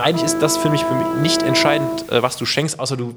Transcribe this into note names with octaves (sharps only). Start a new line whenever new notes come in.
G#1 E4